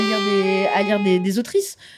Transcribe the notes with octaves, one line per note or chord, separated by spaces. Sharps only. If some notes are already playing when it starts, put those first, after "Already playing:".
Already playing: G4
G#4